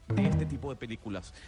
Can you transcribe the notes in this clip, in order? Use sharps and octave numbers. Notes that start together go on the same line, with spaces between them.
A2
G3
D#3
E2